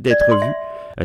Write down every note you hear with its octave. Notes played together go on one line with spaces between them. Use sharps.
D5
D5
C6
E5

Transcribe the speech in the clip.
d'être vu. Euh,